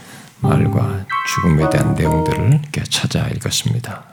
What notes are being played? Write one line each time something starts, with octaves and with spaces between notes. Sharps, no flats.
G#2 C#3 G4
C6 C#6 E6 G6 B6
D#4 E4 C#5 D#5 F#5
D#4 A#4